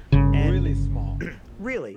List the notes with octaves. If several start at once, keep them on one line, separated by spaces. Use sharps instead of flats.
G1 C#3